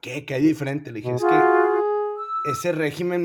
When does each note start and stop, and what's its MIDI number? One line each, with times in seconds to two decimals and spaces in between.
1.04 1.18 47
1.20 1.78 65
1.20 1.78 66
1.20 2.26 68
2.17 2.59 88